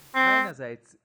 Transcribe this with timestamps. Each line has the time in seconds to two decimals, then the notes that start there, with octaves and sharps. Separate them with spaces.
0.15 C4